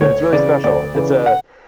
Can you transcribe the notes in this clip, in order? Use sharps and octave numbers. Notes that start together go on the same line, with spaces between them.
D2 C#5
C#3 E3 D5
D2 D5
C#3 E3
F#5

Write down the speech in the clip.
but it's really special. It's a